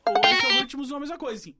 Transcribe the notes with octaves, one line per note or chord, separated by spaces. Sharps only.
F5
F#5
F4 G5
F#4
A#4
G4